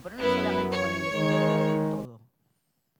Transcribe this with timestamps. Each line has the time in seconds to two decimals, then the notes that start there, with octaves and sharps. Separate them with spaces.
0.21 F#2 B3 E4 B4
0.71 C#5
1.13 D#3 G#3